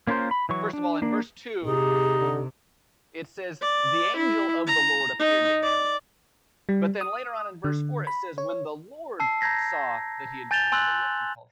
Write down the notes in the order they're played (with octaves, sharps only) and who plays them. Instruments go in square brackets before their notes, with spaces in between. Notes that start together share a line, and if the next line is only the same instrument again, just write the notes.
[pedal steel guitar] A#3 C#4 F4 A#4 C5
B5
E3 F#3 C#6
D4
A#3 D4
[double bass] C3 [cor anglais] D#4 [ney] G4 [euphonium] G#4
[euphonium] D3
[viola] D5
E4
A#5
D#4
D5
[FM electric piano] G3
D#6
D3
B5
C#5
[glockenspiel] A5 E6 C7
A#5 G6 G#6 A#6 B6
G#5 G6 A6 E7 F7 G7
G#5 C6 E6 F#6 F#7